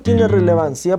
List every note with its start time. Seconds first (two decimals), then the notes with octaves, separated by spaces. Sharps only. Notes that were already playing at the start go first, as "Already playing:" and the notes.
0.06 G2
0.18 G2
0.29 G#2